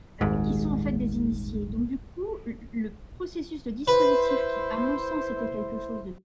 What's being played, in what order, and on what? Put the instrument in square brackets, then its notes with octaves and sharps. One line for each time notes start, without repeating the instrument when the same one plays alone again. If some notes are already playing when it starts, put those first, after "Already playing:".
[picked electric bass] D#1 G#1 G#2
[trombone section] E4 C5 [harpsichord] B4